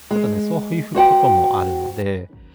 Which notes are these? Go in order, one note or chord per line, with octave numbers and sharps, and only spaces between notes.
G#3
F#4 C5 F#5 G5